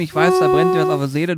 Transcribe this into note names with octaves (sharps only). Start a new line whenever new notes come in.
F#4